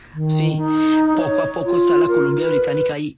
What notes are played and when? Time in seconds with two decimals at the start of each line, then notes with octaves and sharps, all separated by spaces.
0.14 D#3
0.57 D#4
1.18 C#5
1.65 F4
2.08 A#4
2.39 B4